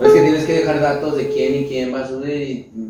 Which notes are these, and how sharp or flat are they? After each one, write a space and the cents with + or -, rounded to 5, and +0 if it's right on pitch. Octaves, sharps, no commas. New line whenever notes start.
A4 -45